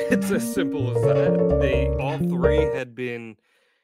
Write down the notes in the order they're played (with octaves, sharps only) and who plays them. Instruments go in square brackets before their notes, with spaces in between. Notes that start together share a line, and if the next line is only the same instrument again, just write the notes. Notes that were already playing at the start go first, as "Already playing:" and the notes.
Already playing: [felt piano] A#4 D5
[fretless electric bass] G3
A#3
C#4
A#2
[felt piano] A#4
[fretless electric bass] C#3 [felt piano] A4 C#5
[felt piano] D5
A4 C#5
[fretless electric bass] F3 [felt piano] A#4 D5
[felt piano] A4 C#5
[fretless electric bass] C#2 [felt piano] D5
[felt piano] C#5
[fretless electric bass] C#2 [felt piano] A#4 D5
[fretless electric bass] C#3
F3
[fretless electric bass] C#2 [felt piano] A#4 D5
[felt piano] A#4